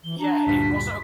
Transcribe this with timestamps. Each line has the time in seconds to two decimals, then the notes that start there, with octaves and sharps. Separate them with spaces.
0.03 E3 G7
0.18 D4 A#5
0.47 D2 G2 A#2 B6